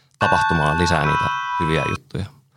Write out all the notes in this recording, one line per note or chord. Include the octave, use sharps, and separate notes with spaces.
A5 C#6 F#6 G6
B5 E6 G6 D#7
D#7